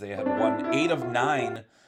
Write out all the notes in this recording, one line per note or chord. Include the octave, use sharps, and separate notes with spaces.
C4
D4
E4
D4
E4
F4
F4
G4
F4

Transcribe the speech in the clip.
they had won 8 of 9